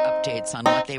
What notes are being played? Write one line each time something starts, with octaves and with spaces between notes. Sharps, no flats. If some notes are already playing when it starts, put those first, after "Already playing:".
Already playing: C4 D#4
C4 D#4